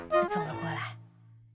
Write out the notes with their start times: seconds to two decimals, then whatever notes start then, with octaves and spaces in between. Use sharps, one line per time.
0.12 F4 D#5
0.29 G#4